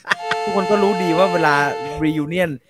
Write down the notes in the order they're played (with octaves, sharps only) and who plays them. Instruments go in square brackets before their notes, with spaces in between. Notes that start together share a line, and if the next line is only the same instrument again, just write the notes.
[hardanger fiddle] A4 F5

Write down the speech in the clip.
ทุกคนก็รู้ดีว่าเวลา reunion